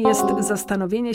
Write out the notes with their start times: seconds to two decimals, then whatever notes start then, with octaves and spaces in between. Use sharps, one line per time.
0.05 C4
0.09 C#4
0.14 G#3
0.19 F#4
0.23 G3